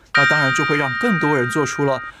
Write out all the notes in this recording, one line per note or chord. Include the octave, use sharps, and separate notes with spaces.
D#6 F6 G6 A#6 D7